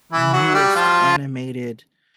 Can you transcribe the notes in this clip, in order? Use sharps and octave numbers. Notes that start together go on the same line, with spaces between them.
E3 E4
F#3 F#4
G3 G4
F3 F4